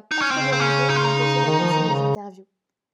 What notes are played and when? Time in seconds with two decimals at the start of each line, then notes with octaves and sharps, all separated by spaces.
0.11 D#4
0.21 C#4
0.31 C#3 C4
0.53 C4
0.60 C#4
0.89 D#4
0.96 F4
1.04 D#4
1.45 D#3
1.59 F3
1.73 D#3
1.88 C#3